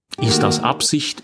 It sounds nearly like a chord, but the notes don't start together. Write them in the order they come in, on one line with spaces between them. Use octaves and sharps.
G4 A3 A#3 D#3 F#4